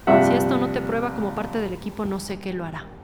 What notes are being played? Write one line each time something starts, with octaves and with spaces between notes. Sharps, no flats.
A#1 G2 C3 E5 F#5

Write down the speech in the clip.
Si esto no te prueba como parte del equipo, no sé qué lo hará.